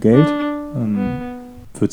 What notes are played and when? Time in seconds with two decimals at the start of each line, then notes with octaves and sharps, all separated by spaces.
0.14 D4
0.95 B3